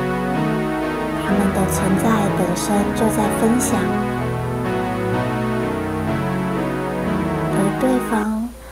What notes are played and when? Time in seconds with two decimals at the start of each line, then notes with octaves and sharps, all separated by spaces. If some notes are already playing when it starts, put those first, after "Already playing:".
Already playing: C#3 F#3 B3 F#4
0.33 D#3 A3 D#4 F#4
0.81 E2 D#3 A3 D#4
1.28 E2 D#3 F#3 B3 E4
1.77 G#2 D#3 F#3 C#4 E4
2.25 C#3 E3 A3 D#4
2.72 D#2 C#3 G#3 B3 D#4
3.20 F#2 D#3 A3 C#4 F#4
3.68 B2 G#3 B3 F#4
4.16 E2 B2 A3
4.63 A2 F#3 B3 F#4
5.11 B2 A3 D#4 F#4
5.59 F#2 D#3 A3
6.07 C#3 F#3 A3 E4
6.54 C#3 F#3 B3 D#4
7.02 E2 D#3 F#3 A3 E4
7.50 D#3 G#3 D#4 F#4